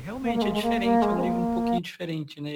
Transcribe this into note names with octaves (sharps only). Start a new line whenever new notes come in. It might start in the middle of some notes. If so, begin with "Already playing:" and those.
A#3
A#3
G#3
G#3
A#3
A#3
G#3
C4
A#3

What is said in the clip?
Realmente é diferente, é um livro um pouquinho diferente, né?